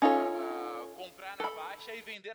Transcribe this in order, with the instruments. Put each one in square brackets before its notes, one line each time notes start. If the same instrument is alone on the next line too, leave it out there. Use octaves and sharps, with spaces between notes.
[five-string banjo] C#4 D#4 F4 A4 C#5
A4 B5